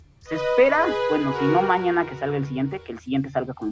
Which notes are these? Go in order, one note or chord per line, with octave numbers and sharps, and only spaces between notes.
B4 D#5
G#4 B4
F#4 A#4